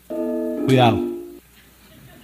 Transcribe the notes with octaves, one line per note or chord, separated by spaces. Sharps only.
B3 E4 A4 D#5
B3 D4 F4 G#4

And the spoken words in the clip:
Cuidado.